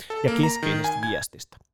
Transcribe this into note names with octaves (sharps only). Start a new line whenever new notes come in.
A4
A#3
A#5
D#3
G#5
G#6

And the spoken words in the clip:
ja keskeisestä viestistä.